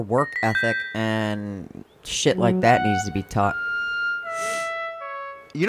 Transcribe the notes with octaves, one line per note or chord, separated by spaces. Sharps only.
A#6
B6
G6
F#3
F#5
F6
E5
C#5